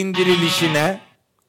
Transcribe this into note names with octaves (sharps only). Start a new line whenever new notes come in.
F#3
F#3
F#3
B2